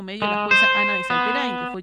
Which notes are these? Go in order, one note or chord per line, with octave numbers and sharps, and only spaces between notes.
G#3
C5
B3